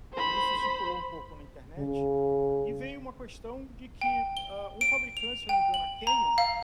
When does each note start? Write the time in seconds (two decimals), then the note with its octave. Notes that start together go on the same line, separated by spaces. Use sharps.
0.13 C5 B5
1.78 C#3
4.01 G5
4.37 G7
4.81 D7
5.17 F7
5.49 G5
5.74 F#7
6.07 A#5
6.38 F5